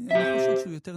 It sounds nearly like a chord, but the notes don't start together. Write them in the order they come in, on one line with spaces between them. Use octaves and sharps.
E5 G4 C5